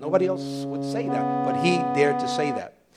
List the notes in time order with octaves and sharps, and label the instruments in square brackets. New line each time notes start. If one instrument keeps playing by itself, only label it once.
[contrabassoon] C#3
[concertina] B3